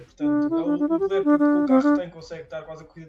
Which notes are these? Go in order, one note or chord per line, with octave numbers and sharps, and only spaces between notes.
D4
E4
D4
D4
E4
G4
G4
D4
D4
C4
D4